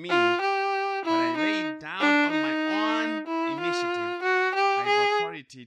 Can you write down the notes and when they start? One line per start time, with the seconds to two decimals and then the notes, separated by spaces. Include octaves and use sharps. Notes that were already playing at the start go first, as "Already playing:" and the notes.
0.10 F4
0.41 G4
1.05 E4
1.37 D#4
2.00 D4
2.32 D#4
3.27 E4
3.60 F4
4.23 F#4
4.55 G4
4.86 G#4